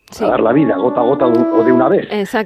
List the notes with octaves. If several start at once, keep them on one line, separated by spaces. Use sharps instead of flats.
D4
C#4
D4
E4
E4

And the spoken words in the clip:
a dar la vida, gota a gota o de una vez, ¿eh?